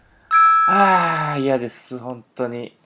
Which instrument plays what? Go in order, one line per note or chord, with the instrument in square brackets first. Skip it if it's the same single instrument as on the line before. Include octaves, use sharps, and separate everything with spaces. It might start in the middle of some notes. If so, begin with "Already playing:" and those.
[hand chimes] E6 G#6 D7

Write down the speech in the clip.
ああ嫌です本当に。